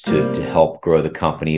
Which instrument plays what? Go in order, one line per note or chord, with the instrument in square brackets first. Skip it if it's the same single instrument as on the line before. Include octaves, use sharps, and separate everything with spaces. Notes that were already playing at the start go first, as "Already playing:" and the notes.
[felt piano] C3 F3 C4 [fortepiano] G3 A#3